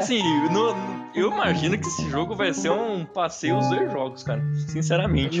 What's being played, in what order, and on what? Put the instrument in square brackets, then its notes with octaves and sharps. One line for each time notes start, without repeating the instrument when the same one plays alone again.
[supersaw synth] B2 D#4 [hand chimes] A5 [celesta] A#5
[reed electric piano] G#3
G#5
F2
D#3
F#2
C6
D#2
F5
C2
C#4
G3
G#4
[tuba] C3 [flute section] D4 G#5
[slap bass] D3
D#3
D#2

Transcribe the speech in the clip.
assim, no, no, eu imagino que esse jogo vai ser um passeio os dois jogos, cara. Sinceramente.